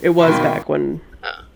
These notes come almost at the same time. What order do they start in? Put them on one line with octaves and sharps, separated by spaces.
F3 B2 D#3 F2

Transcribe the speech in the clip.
It was back when Oh.